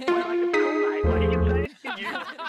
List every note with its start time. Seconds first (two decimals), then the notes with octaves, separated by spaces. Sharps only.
0.08 F4
0.53 D#4 G#4 D#6 B6
1.03 D#2 F3 A3 C5